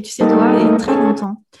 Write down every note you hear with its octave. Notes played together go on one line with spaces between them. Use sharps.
G3 A#3 D#4 A4
A3 A#3 D#4
C#4 G#4 A4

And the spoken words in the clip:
Tu sais, Doha, il y a très longtemps,